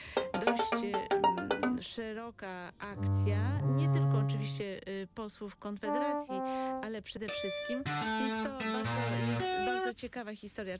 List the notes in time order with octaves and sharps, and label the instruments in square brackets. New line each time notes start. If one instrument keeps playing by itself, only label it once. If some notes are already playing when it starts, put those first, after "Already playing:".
[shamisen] C5
F3
A#3
A4
A#3
A4
G4
A#5
F4
B4
B3
[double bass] G2
C#3
[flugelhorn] D4
C4
[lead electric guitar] D5
D3
A3
A3
A#2
F#4